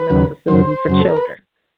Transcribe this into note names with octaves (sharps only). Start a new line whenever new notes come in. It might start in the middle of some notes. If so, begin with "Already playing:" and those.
Already playing: B4
D#2 C#3 F#3
F#2 C#3 F#3 C5
F#2 C#3 F#3
A4
A#4
B4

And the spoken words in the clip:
mental facility for children